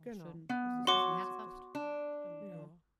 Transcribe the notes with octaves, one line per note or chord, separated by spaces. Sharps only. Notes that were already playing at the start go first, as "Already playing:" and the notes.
B3
F#4 C#5 F#5 C6 D6
D4